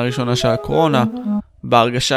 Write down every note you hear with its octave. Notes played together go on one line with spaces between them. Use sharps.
G#4
F#4
E5
G#4
A#4
A3
B3
G#3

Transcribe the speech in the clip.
הראשונה של הקורונה, בהרגשה